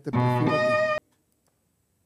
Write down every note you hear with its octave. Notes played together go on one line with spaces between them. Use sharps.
B2
D#5